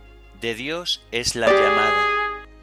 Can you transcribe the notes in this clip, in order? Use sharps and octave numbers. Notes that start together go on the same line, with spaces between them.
G4 G#4 D5